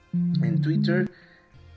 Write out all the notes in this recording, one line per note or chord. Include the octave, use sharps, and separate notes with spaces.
F3
D3
D3
G#3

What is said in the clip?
en Twitter.